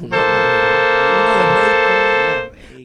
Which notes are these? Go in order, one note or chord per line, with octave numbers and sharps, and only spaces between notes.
A#3 A4 C5